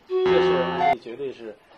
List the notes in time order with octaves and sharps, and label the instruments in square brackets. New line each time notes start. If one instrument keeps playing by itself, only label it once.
[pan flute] F#4
[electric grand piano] F2
[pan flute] F5 [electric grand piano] F#5 A5